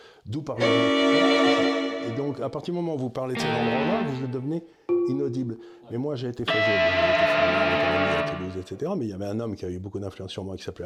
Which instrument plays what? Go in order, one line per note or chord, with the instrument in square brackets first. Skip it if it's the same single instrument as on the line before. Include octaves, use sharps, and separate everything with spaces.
[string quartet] C#4 E4 F#4 A#4 D5 E5
[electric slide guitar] A#3 G4 [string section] A4
[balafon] F4
[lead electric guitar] D3 E5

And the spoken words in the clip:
d'où parlez-vous? Oui, c'est ça. Et donc à partir du moment où vous parlez de cet endroit-là, vous devenez inaudible. Mais moi, j'ai été, j'ai été formé en économie à Toulouse, etc. Mais il y avait un homme qui a eu beaucoup d'influence sur moi qui s'appelait